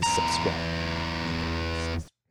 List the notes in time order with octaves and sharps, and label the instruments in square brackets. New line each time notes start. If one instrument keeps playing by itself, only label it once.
[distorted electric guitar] E2 A#5